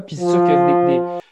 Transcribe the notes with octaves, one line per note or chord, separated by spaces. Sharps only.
F3